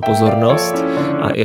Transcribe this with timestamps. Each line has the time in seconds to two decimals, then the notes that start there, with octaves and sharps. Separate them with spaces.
0.02 A#3 E5 G5
0.26 D5 F5
0.50 F3 A4 C#5
0.73 C#4 E4
0.97 D3 D4